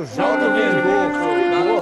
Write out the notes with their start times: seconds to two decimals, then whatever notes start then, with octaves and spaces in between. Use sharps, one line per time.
0.16 C4 D4
1.19 F4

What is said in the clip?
é? joga alto com dor. Que cara, dor,